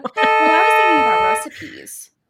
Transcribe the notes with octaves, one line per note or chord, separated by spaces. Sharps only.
A4 D#5